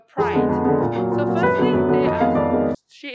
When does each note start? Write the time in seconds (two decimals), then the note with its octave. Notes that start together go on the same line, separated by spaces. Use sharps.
0.18 F2 G#4
0.33 D3 G#3 B3
0.49 F2
0.65 D3 G#3 B3
0.81 A#2
0.95 F#3 A#3
1.12 A#2
1.27 F#3 A#3
1.42 F#2 B4
1.58 D3 F#3 B3
1.73 F#2
1.89 D3 F#3 B3
2.04 F2 D#5
2.20 D#3 G#3 B3 F5
2.35 F2 D5
2.51 D#3 G#3 B3